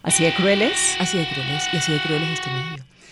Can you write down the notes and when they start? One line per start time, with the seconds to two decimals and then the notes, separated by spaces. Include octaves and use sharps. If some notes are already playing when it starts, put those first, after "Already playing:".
0.10 F#4 G5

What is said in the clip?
Así de crueles. Así de cruel es, y así de cruel es este medio.